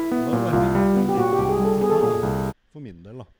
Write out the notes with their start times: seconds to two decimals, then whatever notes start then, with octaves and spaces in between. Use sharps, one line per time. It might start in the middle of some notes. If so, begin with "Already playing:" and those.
Already playing: E4
0.11 B3
0.33 A#2
0.53 C2 F4
0.75 G3
0.96 B3
1.09 G4
1.17 A#2 F#4
1.33 G4
1.38 C2
1.49 G#4
1.59 G3
1.65 A4
1.81 B3 G#4
1.90 A4
2.00 A#2 G#4
2.23 C2